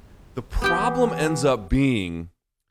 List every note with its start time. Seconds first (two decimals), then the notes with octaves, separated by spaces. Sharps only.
0.62 B3 G4 G5
0.78 E3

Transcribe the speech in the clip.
The problem ends up being